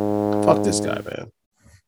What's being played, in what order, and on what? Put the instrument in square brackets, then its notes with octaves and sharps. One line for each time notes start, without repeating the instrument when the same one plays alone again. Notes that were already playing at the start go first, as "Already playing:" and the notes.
Already playing: [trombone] G#2